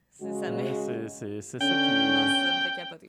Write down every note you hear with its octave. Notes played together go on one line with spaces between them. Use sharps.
C#3 G#3 F#4
D3 B3 C#4 G5